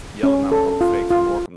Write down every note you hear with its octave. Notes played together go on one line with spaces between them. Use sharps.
C#4
A4
F4
F4